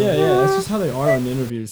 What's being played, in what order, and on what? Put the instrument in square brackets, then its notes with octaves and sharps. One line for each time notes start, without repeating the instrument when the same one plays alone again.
[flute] G4
F#4
G4
E5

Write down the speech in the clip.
Yeah, yeah, that's just how they are on interviews.